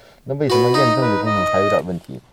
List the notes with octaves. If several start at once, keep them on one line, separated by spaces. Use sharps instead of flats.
F#4 B4
D#4 D#5
B4
D#5